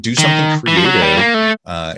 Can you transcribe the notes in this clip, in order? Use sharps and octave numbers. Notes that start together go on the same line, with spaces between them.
D#3
E3
F3
F#3
G3
A#3
A3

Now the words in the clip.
do something creative uh,